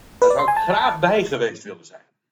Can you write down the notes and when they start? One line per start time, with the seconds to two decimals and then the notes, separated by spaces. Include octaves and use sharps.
0.22 B4
0.30 D5
0.39 C6
0.48 G#5
0.57 A5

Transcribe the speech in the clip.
daar, zou ik graag bij geweest willen zijn.